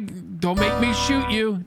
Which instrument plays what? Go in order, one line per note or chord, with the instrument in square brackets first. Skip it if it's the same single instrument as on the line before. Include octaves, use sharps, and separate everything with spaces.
[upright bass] D1 C#4 [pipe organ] G3 B4 [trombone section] B3 [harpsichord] D#4 D5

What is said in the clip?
Don't make me shoot you.